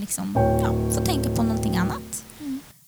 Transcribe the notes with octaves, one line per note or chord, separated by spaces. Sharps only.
D1 C#5 G5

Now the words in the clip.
liksom, ja, får tänka på någonting annat. Mm.